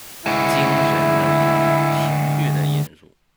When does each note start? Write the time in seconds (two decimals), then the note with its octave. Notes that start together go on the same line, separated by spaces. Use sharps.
0.26 D2 G#3 E4